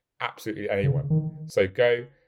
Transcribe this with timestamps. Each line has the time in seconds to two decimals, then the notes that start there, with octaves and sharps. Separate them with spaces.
0.84 C#3
1.10 D#3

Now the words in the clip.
absolutely anyone. So go